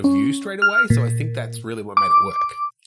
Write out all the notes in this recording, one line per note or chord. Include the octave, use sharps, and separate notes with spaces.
C#4
F6
A#2
D6